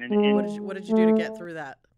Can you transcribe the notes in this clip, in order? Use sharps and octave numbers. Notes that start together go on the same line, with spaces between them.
G#3
A3